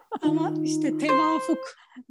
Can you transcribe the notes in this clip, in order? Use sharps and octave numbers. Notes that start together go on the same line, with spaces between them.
D#3 D#4 F4
C5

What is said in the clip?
Ama işte tevafuk.